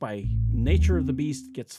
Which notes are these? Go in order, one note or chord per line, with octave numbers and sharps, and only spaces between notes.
A1
D#2 F#3
C4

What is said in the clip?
by nature of the beast, gets